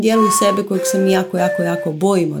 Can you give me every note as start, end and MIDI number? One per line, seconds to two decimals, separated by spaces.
0.14 0.54 85
0.75 1.19 72
1.38 1.82 74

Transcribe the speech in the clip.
dijelu sebe kojeg se mi jako, jako, jako bojimo